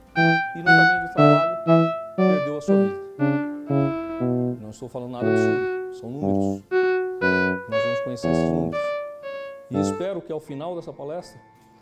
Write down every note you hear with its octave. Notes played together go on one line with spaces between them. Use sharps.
E3 G5
E3 F#5
D3 E5
E3 E5
F#3 D5
G3 G4
C#3 D4
C#3 E4
B2
A2 F#4
G2
F#4
F#2 B4
C#5
E2 C#5
D5
C#5
G2 A4